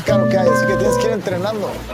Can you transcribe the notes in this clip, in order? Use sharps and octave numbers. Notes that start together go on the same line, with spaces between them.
B2 A3 D5
C5
B4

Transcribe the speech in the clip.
ah. caro que hay, así que tienes que ir entrenando.